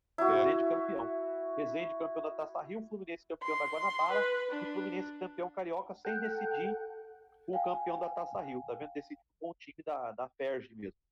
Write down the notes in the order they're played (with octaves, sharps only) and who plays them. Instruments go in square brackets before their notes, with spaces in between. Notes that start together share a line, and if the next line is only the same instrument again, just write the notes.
[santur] E4 F#4
[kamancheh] C6
B4
D4
[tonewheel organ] A4 F#5 G5
[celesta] F5 G5 G#5